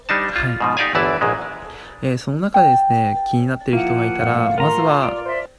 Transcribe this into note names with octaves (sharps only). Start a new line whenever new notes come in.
G3 D4 D#4 A5
F4
G#2 B2 F3
D#4 G4 D5 F5 G#5
G1 E2 E3 E4 D5 A5
A#1 G#2 G#3
G5
F3 A#3 E4 F4 F#5
A2 F5
F4 A#4 A#5 C6
D5 D7
C5 D5 E5 C6